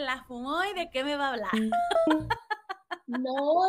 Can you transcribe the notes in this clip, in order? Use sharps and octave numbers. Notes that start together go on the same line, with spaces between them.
A3
F5
E5
D#4
A#1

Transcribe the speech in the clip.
la fumó y de qué me va a hablar. No,